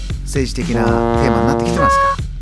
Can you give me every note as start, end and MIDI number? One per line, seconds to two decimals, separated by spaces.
0.74 1.78 46
1.78 2.11 73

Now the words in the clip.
政治的なテーマになってきてますか？